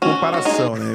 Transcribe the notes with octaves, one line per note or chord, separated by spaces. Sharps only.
C#4 F#4
F#4
D#4 G#4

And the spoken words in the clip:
comparação, né?